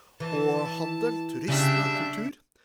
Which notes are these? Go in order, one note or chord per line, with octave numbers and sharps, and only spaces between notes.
E3 A5
C#3 G3 D4 E5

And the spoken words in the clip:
og handel, turisme og kultur